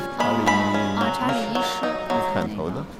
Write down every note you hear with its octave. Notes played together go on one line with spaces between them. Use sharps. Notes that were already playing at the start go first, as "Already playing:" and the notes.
Already playing: C#4
G#3 B5
G#3 B5
C#4
F#3
A#3
F#3
D#4
F#3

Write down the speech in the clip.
查理啊，查理一世，砍头的。